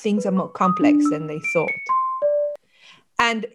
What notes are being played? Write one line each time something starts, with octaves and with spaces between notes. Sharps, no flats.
B4
C#6
D#6
D4
E6
D7
C#7
C6
D5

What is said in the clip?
things are more complex than they thought. And